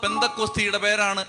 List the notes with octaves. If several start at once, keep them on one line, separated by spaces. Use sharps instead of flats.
G#5 C#6 D6